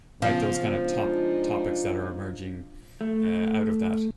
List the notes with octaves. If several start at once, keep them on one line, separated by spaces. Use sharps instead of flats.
C#3 F3 B3
G#3 D4 D#4
A3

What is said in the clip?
right? Those kind of top topics that are emerging uh, out of that.